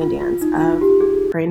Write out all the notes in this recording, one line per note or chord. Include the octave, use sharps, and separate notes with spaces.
F4
F4
D#4
F4
G4
G#4